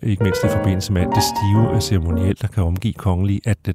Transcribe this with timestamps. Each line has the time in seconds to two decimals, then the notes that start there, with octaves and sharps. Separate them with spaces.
0.21 A#4
0.32 B4
0.43 G#2 D#3 A#3 C#5
1.00 A#2 G3 C#4
1.12 A#5
1.17 G#5
1.36 A#5
1.55 D#2 C#3 G3 C#4
2.10 A#2 A#3 C#4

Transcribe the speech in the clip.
ikke mindst i forbindelse med det stive øh, ceremoniel, der kan omgive kongelige, at øh,